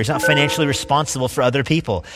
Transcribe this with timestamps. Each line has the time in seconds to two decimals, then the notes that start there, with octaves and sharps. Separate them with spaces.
0.15 D#4
0.23 C5
0.31 E4
0.40 A#4
0.48 E4